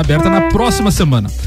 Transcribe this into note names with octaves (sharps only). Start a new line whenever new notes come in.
E4
G4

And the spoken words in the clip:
aberta na próxima semana.